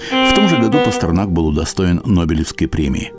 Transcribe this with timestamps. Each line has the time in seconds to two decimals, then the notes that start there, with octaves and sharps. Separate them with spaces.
0.11 C4
0.72 B3